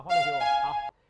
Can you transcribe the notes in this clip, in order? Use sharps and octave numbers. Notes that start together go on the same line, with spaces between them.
F5
G#5